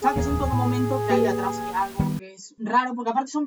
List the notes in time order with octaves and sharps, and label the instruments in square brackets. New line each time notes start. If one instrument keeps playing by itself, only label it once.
[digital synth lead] G#4
[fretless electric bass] D1 E2 A#3
A2
[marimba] A#3 G4 B4
[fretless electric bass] D#3 G3 B3